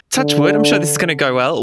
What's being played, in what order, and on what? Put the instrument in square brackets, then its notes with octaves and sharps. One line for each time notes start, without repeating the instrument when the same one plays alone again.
[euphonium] D3